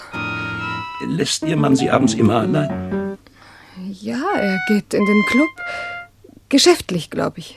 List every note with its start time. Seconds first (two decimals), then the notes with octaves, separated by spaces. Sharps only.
0.13 F2 A2 D4 A#4 D#6
0.59 B5 E6
1.42 D#4
1.57 A3
1.79 F#5
1.92 C3
2.04 A2
2.19 F4
2.42 F#3
2.56 E5
2.70 F#2
2.91 G3
4.29 F#5
5.01 C6
5.58 F5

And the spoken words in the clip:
Lässt Ihr Mann Sie abends immer allein? Ja, er geht in den Club. Geschäftlich, glaube ich.